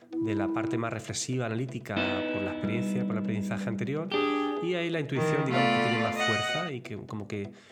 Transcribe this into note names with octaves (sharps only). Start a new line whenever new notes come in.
E4
B3 D#4 E4
G3
D4 G4 G#4
D#3 E3
A3 B3 F4 D5
D#5 F#5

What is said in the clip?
de la parte más reflexiva, analítica por la experiencia, por el aprendizaje anterior y ahí la intuición digamos que tiene más fuerza y que como que